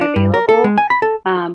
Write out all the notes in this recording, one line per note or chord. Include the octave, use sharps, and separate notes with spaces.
D4
G2
A#4
A4
G#3
G#5
B5
A4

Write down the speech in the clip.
available, um,